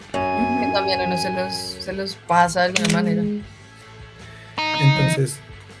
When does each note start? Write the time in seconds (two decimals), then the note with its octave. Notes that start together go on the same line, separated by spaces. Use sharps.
0.14 F#2 G#5
2.78 G#3
4.59 D#4